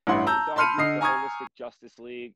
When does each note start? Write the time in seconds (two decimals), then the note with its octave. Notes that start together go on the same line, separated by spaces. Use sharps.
0.07 A1 G2 E4 F#5 C6
0.26 A5 A#5 E6 G6
0.56 A5 B5 C6 F6 C#7 D#7
0.78 D3 D#5 D#6 C7
1.01 G#5 A#5 C#6 D#6 G#6